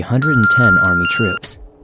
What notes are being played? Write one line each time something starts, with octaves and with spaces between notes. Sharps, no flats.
F6
F6
F6
F6
F7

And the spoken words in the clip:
110 Army troops,